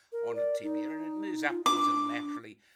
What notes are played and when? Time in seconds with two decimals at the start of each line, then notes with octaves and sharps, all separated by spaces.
0.12 A#4
0.35 D5
0.63 D#4
1.49 F4
1.66 D4 D6